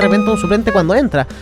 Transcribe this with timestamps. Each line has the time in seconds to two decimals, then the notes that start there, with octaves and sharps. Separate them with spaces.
0.01 G#3 B4 D#6
0.66 C#5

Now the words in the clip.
repente a un suplente cuando entra.